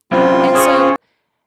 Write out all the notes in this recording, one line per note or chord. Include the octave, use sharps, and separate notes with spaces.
F#2 C3 C4 E4 F4
C#4 G#4